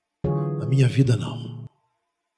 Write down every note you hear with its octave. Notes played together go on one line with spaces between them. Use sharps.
D3 E3 F#3 F4 G#4 C#5
A#2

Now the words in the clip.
Na minha vida não.